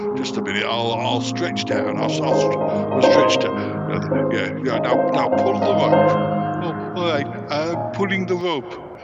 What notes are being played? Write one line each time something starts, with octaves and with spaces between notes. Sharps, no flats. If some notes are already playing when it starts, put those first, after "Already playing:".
Already playing: G#3 G#4
C3
G#3
G#3
A#2
A#2
C4
G#3
G#2
C4 G#4 C5
D#3
A#4 D#5
C3
D#5
G#3 G#4 C5
F3
A#4 D#5
G#2
C3 D#5
C5
C3 A#4 D#5
C3
G#2
D#3
G#2
C4 G#4 C5
G#2 A#4
D#3
G#3 A#4 D#5
C4 C5 F5
C4 D#5 G#5
G#2 C5 F5
G#2
A#4 D#5
D#3
D#5
G#2 C5 F5
G#2
G#2
F3
G#3
A#2
F3
G#3
A#2
A#2 D#5 G#5
A#2
F3